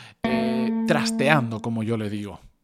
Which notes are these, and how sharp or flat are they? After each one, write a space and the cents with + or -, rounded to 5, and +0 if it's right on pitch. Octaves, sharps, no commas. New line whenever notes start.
A3 +40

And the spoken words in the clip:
eh, trasteando, como yo le digo.